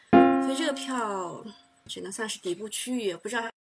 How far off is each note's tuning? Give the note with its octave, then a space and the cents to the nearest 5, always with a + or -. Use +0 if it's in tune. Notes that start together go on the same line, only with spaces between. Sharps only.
C4 +45 F4 +0